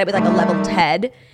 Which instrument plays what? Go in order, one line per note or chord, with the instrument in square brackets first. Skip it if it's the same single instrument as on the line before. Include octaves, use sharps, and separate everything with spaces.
[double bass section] D#3 G3 A3